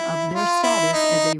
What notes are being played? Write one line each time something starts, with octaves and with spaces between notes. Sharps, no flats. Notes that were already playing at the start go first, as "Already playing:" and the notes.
Already playing: E4
F4
E4
D#4